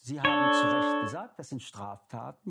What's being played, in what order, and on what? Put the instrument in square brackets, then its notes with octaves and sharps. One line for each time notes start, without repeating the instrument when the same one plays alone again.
[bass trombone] D4 [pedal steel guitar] A4 C#5